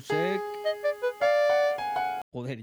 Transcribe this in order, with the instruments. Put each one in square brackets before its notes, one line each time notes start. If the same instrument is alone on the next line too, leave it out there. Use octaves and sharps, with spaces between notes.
[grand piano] G#4
[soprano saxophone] D#5
D5
B4
[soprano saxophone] D5 [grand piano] F5
[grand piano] F#5
G#5
F#5